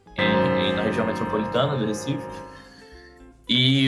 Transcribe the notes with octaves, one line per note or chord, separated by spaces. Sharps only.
G#1 F#2 C5 B6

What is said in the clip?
em, em, na região metropolitana do Recife. E